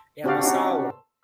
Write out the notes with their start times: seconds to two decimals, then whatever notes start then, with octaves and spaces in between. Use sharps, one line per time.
0.24 C4 D4 F#4 G4 D5 F5
0.43 C#4 D#4 F#4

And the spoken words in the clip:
é a nossa aula